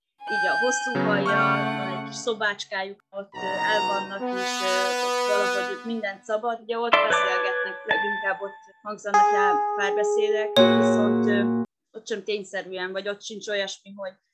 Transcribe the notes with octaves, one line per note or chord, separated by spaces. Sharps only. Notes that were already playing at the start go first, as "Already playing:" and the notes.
G#5 G6
C#3 F#3 B3
C#3 A3 F#5 C#6 F6 G6
F#1 B1 B2 F#4 A#5
B3
A4 D5 E5 C6
B4 C#5 A5 D6
A5
G#4
A#2 F#4 C#5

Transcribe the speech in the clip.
Így a hosszú hajja, van egy kis szobácskájuk, ott el vannak, és ott valahogy ott mindent szabad, ugye ott beszélgetnek, leginkább ott hangzanak el párbeszédek, viszont ott sem tényszerűen, vagy ott sincs olyasmi, hogy,